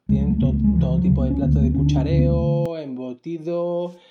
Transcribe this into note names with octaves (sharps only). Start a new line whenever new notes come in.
C#2 C#3 G#3
F#3
A3
C#2 C#3 B3
A3
G#3
C#2 C#3 E3
E3
F#3
C#2 C#3
B3
C#4
D2 D3 B3
A3
B3
D2 D3 C#4
D4
C#4
D2 D3 C#4
B3
A3
D3